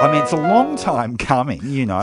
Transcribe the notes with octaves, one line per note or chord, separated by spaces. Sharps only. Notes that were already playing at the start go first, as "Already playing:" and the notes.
Already playing: A#2 F3 B3 D#5
F#2 C#3 F#3 F5